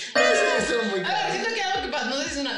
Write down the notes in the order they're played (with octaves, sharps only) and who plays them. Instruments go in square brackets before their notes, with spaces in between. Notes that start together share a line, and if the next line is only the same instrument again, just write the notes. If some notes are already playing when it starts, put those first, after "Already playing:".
[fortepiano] D5 D#5 F5 [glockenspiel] G6 A#6 D#7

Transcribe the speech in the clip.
Ese estuvo muy A ver, siento que algo que pasa, no sé si es una